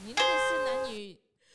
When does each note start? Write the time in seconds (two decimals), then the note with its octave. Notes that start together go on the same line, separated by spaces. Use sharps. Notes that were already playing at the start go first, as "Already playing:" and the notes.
0.17 G#4 C5